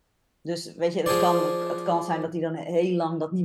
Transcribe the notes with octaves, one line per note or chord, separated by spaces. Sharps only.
F3 G#4 C5 D5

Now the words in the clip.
Dus weet je, het kan, het kan zijn dat hij dan heel lang dat niet